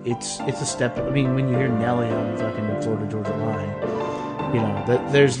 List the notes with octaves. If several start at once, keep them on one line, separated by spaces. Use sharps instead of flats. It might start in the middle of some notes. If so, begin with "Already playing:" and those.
Already playing: D3 G3 B3 F4
G5 B5
A2 G3 D4 F5 A5
C5 E5
A2 E3 B3 D5
C5 E5
G2 F3 A3 D4 F4 D5 F5
D5 F5
A2 F3 B3 D4 F4 C5 E5
C5 E5
D3 G3 D4 F4
G2 D3 A3 C5 E5
C5 E5
B2 A3 D4 F4 D5
B5
A5 C6
E2 D3 G3 C4 A5 C6
G5 B5
F5 A5
G2 E3 G3 B3 F5 A5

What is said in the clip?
it's it's a step. I mean, when you hear Nelly on fucking Florida Georgia Line, you know that there's